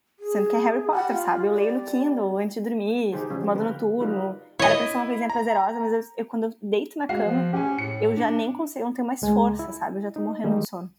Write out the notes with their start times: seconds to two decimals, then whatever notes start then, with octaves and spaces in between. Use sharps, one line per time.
0.19 G#4
0.93 G3 F#5
1.13 F4
1.54 D5
3.12 D3 D#3 D#4 G4 G#4 C5
3.30 C#3 F3 G3 C#4
3.54 D3 A#3 C4 A#4 B4
4.00 F#3 G3 D#4 F4 A#4 B4
4.59 E4 C#5 D#5
5.30 A#5
7.09 G#3 F#4 F5 C7
7.25 F3
7.53 C#4 G4 G#5
7.78 A2 C#7
8.16 D4
9.22 C#2 G#3 G#5
9.59 E4
10.16 D#4
10.44 D#3 G3 G#3 A#3 D#4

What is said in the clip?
Sendo que é Harry Potter, sabe? Eu leio no Kindle antes de dormir, modo noturno. Era pra ser uma coisinha prazerosa, mas eu, eu, quando eu deito na cama, eu já nem consigo, eu não tenho mais força, sabe? Eu já tô morrendo de sono.